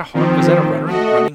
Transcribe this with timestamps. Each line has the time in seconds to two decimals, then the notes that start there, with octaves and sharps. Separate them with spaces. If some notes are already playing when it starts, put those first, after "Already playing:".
0.14 D#3 F3 C4
0.86 A3 F#4 D#5